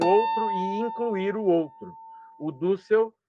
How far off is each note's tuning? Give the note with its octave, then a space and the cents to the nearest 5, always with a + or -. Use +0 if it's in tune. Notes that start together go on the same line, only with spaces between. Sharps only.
A5 +35